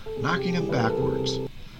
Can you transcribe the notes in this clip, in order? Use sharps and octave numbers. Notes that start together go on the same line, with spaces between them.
A4
C3 G#4
G#4
G4
E3 G3 G#4
B4
A#4
A4
C3 G#4